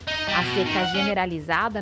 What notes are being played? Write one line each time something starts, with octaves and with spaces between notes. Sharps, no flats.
D#4
G3
B2
D#3
F#5
C#4